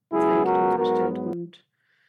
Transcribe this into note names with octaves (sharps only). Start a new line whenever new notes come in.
C#2 C#3 F#3 B3 E4 G#4
F#4 A#4
G#2 F#3 B3 F#4 A#4